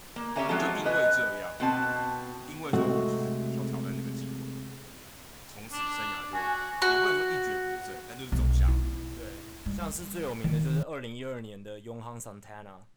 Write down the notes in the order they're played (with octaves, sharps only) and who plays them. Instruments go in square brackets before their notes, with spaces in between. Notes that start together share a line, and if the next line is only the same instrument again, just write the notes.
[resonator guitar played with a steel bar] A#3
C#4 G4 C#5 E5 G#5 A#5
F3 F#3 G#3 C4 F4 A4
B4 D#5 G#5
B2 C4 A5
[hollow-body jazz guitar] C3 G#3 A3 F#4
[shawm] D4
[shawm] F#4 [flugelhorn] G#5
[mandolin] F#4
[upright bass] B1
E4
G3
D#3